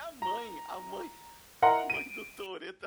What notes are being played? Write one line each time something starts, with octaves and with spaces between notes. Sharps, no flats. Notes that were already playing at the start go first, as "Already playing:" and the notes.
A#5
E4 A#4 D#5 F#5 A#5 C6
D7 D#7